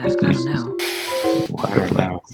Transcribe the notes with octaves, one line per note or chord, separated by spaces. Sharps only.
F4 G4 C#5 D5
E4
F4 G4
C5 B5
E4 G#4 A#4 C5 C#5 F#5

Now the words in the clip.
I, I don't know. I don't know.